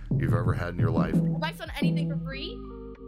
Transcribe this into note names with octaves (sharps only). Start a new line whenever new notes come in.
B2
A2
F#2
A2
E3
E3
E3